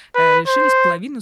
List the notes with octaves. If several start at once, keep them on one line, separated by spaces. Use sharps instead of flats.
B4
C5